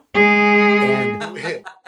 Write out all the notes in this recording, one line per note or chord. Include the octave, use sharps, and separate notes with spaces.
G#3 G#4